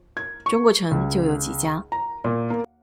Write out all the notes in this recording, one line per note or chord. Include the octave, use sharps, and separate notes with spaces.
G#6
C#6
C#2
A#5
A#2
A#3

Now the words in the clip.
中国城就有几家。